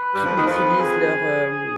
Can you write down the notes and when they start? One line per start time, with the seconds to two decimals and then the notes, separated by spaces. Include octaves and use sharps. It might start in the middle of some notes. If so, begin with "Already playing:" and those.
Already playing: B4
0.15 G2 G3
0.25 F2 F3
0.36 D#2 D#3
0.47 F2 F3 B4
0.80 G#4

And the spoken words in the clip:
utilisent leur, euh,